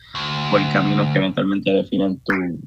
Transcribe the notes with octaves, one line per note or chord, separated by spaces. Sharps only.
D2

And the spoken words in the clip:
por caminos que eventualmente definen tu,